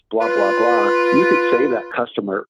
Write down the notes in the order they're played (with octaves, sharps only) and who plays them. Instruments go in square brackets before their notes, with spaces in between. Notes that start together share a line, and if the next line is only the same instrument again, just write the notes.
[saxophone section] F4 B4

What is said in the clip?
blah, blah, blah. You could save that customer